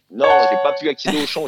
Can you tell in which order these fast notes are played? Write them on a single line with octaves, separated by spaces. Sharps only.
C#5 A5 F#5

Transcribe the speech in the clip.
Non, j'ai pas pu accéder au champ.